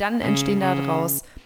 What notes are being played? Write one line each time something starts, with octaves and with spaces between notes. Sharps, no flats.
C#3
C#3